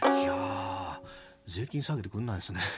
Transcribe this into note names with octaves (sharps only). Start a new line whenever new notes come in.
F#3 C#4 G4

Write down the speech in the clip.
やー、税金下げてくんないですね。